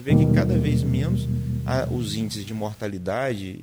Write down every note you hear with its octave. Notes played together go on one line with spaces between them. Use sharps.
D#2 B2 D#3 F#3 G3 A#3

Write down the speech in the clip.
vê que cada vez menos a, os índices de mortalidade